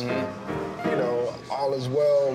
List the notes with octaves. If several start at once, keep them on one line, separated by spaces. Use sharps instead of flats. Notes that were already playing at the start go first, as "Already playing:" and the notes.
G1 G2 F3 G#3 C4 D#5
F1 D#2 D3 G3 A#3
F5
F2 D#3 G3 A#3 D#5